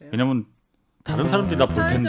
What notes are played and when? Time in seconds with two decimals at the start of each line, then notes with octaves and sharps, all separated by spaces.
1.09 D#3
1.24 C3
1.44 F2
1.69 E2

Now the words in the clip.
왜냐면 다른 사람들이 다 볼 텐데.